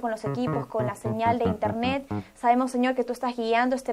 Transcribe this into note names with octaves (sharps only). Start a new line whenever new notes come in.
C#3
D#3
C#3
B2
A#2
G#2
F#2
G#2
F#2
G#2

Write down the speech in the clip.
con los equipos, con la señal de Internet, sabemos, Señor, que tú estás guiando este